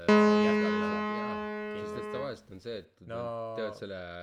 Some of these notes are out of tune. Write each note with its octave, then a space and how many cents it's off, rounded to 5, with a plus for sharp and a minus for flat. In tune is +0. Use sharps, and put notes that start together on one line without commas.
G#3 +25 B5 +0